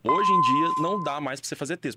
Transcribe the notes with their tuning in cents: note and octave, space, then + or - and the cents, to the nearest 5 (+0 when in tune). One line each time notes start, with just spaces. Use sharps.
C6 -30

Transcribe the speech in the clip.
Hoje em dia não dá mais pra você fazer texto.